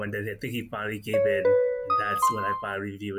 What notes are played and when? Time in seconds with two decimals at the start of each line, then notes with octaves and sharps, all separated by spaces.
1.14 C#5
1.45 B4
1.90 D#6
2.22 C6